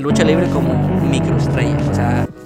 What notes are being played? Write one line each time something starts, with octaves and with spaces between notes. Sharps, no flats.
F#1 F#2 C#3 A3
F#3
E3
G1 G2 D3
F#3
E3
E1 D2 C#3
D3
G1 G2 D3